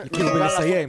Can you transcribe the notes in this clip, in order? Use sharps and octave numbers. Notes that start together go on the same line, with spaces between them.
E5
D#5
C#5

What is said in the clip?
כאילו מסוגל לעשות בלסיים,